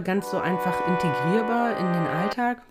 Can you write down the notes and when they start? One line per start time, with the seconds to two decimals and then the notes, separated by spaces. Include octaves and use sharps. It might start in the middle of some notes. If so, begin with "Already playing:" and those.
0.15 D4 F#4 B4
1.57 D4 G4 C5 D#5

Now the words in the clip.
ganz so einfach integrierbar in den Alltag.